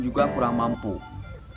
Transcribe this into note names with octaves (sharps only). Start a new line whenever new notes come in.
D2 D3 G3 D4